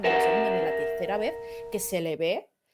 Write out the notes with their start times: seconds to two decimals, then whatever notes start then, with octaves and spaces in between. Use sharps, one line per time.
0.04 A#4 E5 F#5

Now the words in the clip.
ni la segunda, ni la tercera vez que se le ve